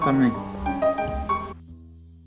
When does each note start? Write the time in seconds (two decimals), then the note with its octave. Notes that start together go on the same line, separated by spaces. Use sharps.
0.02 D#3 C#6
0.34 G2
0.66 C#4 G5
0.82 D#5
0.98 G#3 G5
1.29 G3 C#6